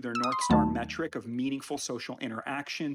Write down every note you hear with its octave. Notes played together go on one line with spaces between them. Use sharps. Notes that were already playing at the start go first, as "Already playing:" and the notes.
E6
D#6
C6
B5
D#2 D#3 F#3 A3 A5